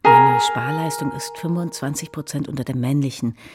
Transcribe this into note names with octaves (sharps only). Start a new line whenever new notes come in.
G#4 A#4